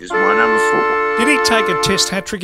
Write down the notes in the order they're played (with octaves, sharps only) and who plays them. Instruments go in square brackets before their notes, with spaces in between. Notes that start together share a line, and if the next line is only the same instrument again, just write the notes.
[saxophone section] D4 F4 A4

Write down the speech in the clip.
is my number four. Did he take a Test hat trick